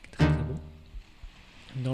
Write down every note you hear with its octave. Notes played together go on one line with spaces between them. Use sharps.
D#2 D3 D#3